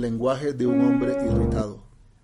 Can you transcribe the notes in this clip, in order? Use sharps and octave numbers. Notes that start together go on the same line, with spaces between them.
C#4
C#2 A#2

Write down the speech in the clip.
lenguaje de un hombre irritado.